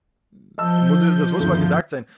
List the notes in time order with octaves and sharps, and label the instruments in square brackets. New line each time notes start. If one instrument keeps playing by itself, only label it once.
[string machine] F3 G6 [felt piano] D#5 A5 E6
[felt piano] G1 D2 D#3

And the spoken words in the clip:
Das muss, das muss mal gesagt sein.